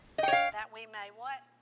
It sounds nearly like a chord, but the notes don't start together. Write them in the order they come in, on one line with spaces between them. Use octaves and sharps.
D#5 G5 C#5 F5